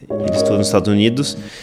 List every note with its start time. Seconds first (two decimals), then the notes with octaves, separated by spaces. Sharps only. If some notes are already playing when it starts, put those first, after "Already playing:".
0.10 G#2 C#5
0.24 D#5
0.35 C#4 A#4 C#5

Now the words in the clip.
ele estuda nos Estados Unidos